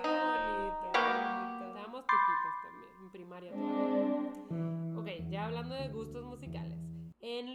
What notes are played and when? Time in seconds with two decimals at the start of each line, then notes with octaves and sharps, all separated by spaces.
0.04 D#4
0.94 A#3 B3 F#4 G4
2.09 B5 C6 D6 G6 A6 C7
3.49 G#3 C4 D4
4.50 E3
5.19 E2
5.79 D2
6.46 E2